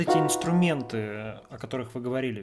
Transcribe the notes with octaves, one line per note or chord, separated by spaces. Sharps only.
D#4 F4 F#4 B4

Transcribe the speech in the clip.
эти инструменты, о которых вы говорили,